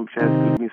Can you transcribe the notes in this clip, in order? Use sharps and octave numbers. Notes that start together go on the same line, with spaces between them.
C3 D#3 C4 D#4